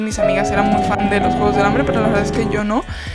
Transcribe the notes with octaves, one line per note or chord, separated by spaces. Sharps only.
D#5
C#3 E5
C#3 F#5
F2 G5
G2 F#5
G2
G5
G2
E2 F#5
C#3 F#5
C#3 G5
D#2
F#3
D#2
G#3
C3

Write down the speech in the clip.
mis amigas eran muy fan de los Juegos del Hambre, pero la verdad es que yo no.